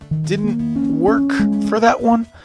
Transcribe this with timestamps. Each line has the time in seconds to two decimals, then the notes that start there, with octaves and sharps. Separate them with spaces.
0.11 D#3
0.44 A#3
0.76 C#4
1.08 C#4
1.39 G#3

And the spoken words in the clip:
didn't work for that one.